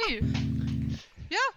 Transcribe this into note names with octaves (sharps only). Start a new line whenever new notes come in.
D#2 A2 C3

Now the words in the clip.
20. Ja,